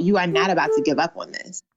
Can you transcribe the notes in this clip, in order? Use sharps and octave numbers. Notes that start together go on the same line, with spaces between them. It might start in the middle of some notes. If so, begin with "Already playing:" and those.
G4
A4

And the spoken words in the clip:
You are not about to give up on this.